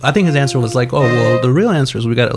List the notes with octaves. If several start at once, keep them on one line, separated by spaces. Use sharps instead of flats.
F4
D3 D#3 C5 C#5 D#5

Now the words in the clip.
I think his answer was like, "Oh, well, the real answer is we got to